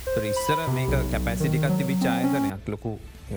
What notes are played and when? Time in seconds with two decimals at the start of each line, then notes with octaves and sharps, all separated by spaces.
0.07 C5
0.36 B5
0.67 C3
0.88 B1
1.40 D#3
1.69 F#3
2.01 C4
2.23 C#4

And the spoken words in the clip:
ඉස්සර මේක කැපැසිටිකත් තිබි චායතනයක් ලොකු